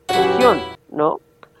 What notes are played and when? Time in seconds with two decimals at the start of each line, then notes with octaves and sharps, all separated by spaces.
0.09 F#4
0.13 F#3 C#4 E4 G4 B4
0.41 E4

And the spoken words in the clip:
presión, ¿no?